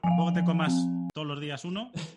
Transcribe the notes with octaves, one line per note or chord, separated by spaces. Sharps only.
F3 G#5
F5
G#5
F3
C4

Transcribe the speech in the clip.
Tampoco te comas todos los días uno.